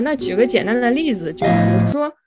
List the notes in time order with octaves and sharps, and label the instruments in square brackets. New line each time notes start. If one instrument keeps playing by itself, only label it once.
[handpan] B3 F#4 G4
[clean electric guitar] A2 D#5 F5 [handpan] E3 F3 B3